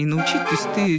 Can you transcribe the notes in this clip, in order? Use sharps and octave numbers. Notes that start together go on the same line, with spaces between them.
F3 C#4 F5 G5
G#4 A4 G#5 C6 D6
B2 D3 G3 G#3